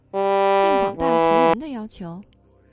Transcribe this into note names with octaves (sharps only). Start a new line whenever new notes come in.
G3
E3